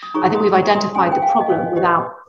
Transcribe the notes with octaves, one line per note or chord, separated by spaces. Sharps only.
D#6
D#4 G#4 C#5 A#5 C#6
C6 D#6
A#5 C#6
C6 D#6
C#4 G#4 C#5 G#5 C6
G5
F5 G#5
D#5
C#5 F5
G4 C#5 D#5